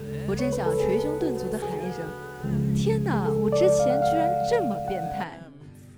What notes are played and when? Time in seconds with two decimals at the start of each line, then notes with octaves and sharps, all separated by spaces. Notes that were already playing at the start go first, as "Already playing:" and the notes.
Already playing: D2 C#3 G#3 A4
0.39 C#5
0.53 B4
0.66 A4
0.80 G#4
1.21 F#4
1.62 G#4
2.43 C#2 C#3 F3 G#3
3.14 G#4
3.25 A4
3.52 D5
3.80 F5
3.90 F#5
4.02 F5
4.88 F#5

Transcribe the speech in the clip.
我真想捶胸顿足的喊一声：“天哪！我之前居然这么变态！”